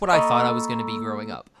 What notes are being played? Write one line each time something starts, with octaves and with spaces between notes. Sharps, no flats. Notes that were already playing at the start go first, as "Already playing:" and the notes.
A#3 A4 D#5 A#5 B5 C#6 E6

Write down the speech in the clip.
what I thought I was going to be growing up.